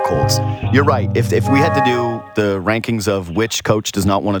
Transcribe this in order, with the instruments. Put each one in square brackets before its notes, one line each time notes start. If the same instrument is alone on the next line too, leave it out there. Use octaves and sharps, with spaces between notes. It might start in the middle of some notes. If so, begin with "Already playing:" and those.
Already playing: [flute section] G4 C5 D#5 G#5
[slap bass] C#3
G#2 C3
G2 A#2
[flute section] C#4 G#4 D#5 G#5